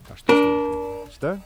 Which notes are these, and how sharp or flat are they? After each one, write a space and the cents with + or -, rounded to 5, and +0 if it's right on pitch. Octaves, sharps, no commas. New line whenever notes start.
D4 -20 A#4 +25